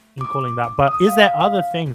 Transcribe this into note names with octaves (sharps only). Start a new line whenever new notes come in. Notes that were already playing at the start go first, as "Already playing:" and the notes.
D6
D#6
F5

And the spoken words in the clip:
In calling that. But is there other things?